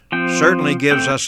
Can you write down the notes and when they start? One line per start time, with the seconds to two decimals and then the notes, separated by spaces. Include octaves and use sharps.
0.12 F3 C4 G5
0.91 D3 A3 C4 G5